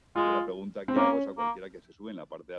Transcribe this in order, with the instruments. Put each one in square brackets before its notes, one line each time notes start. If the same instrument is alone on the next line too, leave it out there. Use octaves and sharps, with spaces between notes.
[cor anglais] G#3 [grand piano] F4
[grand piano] C4
[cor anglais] A#3 [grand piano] C#4
[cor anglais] A#3